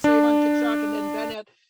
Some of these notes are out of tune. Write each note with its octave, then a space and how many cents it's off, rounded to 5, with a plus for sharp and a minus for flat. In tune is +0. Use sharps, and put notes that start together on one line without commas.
D4 +10